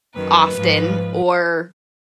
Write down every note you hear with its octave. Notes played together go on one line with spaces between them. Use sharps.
F#2 D#3 B4
G#2 F3